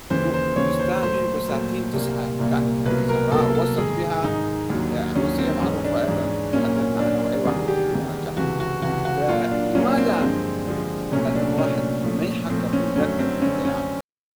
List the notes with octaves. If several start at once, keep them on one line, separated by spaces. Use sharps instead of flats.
D#2 C#3 E3 C5
C5
D#2 C#3 E3 C#5
C5
A#2 F#3 A3 C5
A#2 F#3 A3
C2 A#2 G3 A#3
C2 A#2 G3 A#3
C2 B2 F#3 A#3 B4
A#4
C2 B2 F#3 A#3 A4
A4
G#2 D#3 G#3 G#4
G#2 D#3 G#3 D#4
D#2 D3 F#3
D#2 D3 F#3 C#4
C4
G#2 E3 G#3 C#4
D4
G#2 E3 G#3
A#2 F#3 A#3 C#4
C#4
A#2 F#3 A#3 D4
E2 C3 D#3 G3 G#4
G4
E2 C3 D#3 G3
C#2 C3 E3 F#4
F#4
C#2 C3 E3 F#4
F#4
A#2 F#3 A#3 F4
D4
A#2 F#3 A#3 C#4
C4
G2 D3 F3 G#3 C4
G2 D3 F3 G#3
C2 A#2 F#3 A3 C#4
D4
C2 A#2 F#3 A3 C#4
A#2 F3 A3
A#2 F3 A3 C4
C#4
F#2 D3 F#3 A3 C#4
C4
F#2 D3 F#3 A3 C#4
C#4